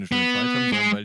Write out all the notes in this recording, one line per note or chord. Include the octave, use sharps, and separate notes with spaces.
B3
G#3